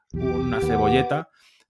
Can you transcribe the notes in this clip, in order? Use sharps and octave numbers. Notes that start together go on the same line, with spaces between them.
B1 E2 G4 D6
D#2 B3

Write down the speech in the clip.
una cebolleta,